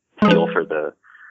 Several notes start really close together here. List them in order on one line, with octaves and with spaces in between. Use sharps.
G#3 G#4 F3 B4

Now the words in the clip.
feel for the